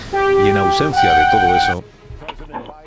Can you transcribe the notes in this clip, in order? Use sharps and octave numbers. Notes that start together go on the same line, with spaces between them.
G4
F#5 G5